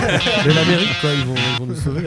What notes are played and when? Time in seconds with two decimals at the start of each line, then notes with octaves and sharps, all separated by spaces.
0.21 F3
0.50 F#3
0.78 F3
1.37 C#3